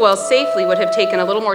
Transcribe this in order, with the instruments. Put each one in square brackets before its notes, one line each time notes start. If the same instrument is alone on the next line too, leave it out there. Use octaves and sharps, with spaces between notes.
[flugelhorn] E5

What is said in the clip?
well safely would have taken a little more